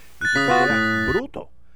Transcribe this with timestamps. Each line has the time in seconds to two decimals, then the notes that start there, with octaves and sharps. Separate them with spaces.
0.21 F#6 A6
0.35 C#3 D#6 B6
0.48 B3 F4 F#4
0.70 A2